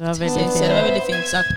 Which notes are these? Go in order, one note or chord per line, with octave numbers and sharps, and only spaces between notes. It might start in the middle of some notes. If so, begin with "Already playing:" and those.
B3 D4 A5
B4 C5 E5
E5 G#6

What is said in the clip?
Det var veldig fint. det var veldig fint sagt.